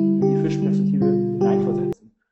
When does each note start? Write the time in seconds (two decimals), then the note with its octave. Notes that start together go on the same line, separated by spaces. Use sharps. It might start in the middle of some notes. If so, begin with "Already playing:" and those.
Already playing: D3 G3 E4
0.21 D3 G4
0.62 G3
1.01 B2 F4
1.41 G3 G4